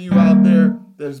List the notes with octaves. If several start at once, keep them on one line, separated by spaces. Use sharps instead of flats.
G3 A#3 C4